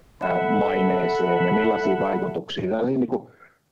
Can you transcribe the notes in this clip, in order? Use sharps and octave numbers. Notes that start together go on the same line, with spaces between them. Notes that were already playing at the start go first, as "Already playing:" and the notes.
A4 E5 F#5 B5